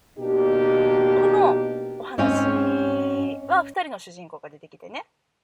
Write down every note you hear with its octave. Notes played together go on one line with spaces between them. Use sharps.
B2 A#3 D4 D#4 G4
G#2 C4 C#4 C5 C#5 G#5